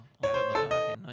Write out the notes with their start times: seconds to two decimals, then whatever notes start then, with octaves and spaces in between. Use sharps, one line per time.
0.23 C#5
0.34 C5
0.55 A4
0.71 D#5